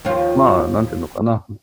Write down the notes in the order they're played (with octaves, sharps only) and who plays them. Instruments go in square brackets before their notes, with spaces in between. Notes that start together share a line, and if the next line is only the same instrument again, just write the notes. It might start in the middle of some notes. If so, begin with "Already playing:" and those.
[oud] D#2 F3 F4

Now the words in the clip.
まあなんていうのかな。